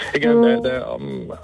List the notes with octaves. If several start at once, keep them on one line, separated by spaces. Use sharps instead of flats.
A#3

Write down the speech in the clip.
Igen, de, de um,